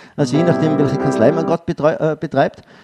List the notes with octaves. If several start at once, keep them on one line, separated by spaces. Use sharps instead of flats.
B2
G3 C4 E4 G4
B2
G3 C4 E4 G4
G3
C4 E4 G4
G3
C4 E4 G4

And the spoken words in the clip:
Also je nachdem, welche Kanzlei man gerade äh, betreibt.